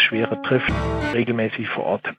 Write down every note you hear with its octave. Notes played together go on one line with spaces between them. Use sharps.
C#4
C#2 A2 D#3 G3 A3 D6
A3 D4 E4